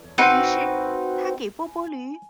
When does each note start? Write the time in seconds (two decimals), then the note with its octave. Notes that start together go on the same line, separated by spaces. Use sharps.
0.18 C4 D#4 F#4 B4